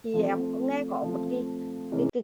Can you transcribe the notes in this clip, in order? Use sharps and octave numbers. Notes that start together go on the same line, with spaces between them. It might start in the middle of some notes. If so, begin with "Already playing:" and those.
F3 A3 C4
F3 A3 C4
C3 E3 G#3 C#4 E4